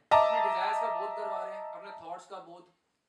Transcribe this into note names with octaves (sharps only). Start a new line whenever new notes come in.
D#5 E5 A5 A#5 D6